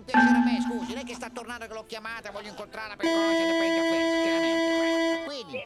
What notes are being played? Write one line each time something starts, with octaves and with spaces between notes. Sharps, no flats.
A#3 B3
E4 E5